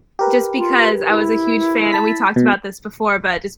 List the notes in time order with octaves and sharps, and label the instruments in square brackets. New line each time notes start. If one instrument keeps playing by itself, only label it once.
[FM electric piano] G4 A#4 B4
[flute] F4
E4
[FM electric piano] A5 B5 B6
B2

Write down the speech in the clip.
just because I was a huge fan, and we talked about this before, but just